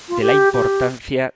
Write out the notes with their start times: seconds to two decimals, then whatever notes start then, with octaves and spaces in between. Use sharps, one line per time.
0.08 F4
0.21 G4
0.52 G4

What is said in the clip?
de la importancia